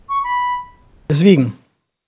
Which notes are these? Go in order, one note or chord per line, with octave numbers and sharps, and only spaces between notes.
C#6
B5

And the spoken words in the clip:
Deswegen,